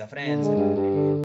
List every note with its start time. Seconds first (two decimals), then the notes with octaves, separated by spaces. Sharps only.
0.21 D3
0.39 G#3
0.58 G2
0.76 G2
0.95 D3